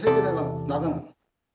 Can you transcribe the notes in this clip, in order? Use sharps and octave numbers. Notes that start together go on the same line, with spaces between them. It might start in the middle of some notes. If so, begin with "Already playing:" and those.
E2 C3 A4 D5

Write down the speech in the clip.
해결해 나가는